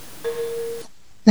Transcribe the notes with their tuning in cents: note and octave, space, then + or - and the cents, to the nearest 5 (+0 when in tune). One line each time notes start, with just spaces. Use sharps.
A#4 -10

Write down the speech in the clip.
う。